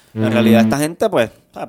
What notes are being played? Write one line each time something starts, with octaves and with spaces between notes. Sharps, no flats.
A2